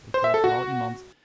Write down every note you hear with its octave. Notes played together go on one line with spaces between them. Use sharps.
C5
E5
A4
F#4